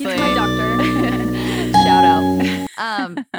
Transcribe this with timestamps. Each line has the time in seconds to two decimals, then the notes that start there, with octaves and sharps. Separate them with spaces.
0.18 B1 D5
1.74 F#2 G#5